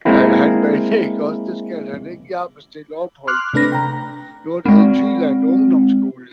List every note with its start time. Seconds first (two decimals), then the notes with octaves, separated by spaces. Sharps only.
0.05 G#3 A#3 C4 E4
3.27 C6 D6 F6 F#6
3.54 C3 A3 D4 B4 A#6
3.72 G5 A#5
4.65 G#3 C4